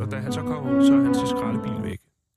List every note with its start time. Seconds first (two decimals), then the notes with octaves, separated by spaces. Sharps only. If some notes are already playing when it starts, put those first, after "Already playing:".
Already playing: G#2
0.26 B3
0.66 C#4
1.05 B3
1.44 G#2 A3